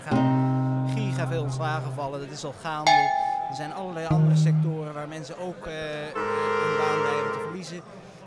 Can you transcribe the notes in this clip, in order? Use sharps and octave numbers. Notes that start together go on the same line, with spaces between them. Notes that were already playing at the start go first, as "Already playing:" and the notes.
C3 D#4
E5 G5 G#5
D#3
G#2 G4 A4 A#4 C6